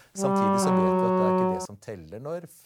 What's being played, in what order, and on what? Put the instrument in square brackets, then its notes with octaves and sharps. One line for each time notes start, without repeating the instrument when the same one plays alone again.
[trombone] G3
F#3